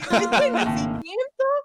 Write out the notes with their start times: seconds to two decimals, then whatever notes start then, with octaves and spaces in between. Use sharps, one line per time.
0.10 A#3 F4
0.66 G#1 A2 C#3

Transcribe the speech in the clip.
¿Fecha de nacimiento?